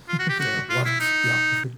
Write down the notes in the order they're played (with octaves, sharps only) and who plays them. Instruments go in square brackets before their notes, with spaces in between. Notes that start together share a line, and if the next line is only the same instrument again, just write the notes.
[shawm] F4
F#4
G4
F#4
F4
E4
D#4